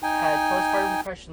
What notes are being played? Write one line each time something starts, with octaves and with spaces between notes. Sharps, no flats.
D#4 G5 G#5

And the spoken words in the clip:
had postpartum depression